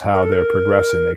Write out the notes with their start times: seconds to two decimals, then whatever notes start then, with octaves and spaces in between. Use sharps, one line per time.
0.14 A#4
0.23 A4
0.32 A#4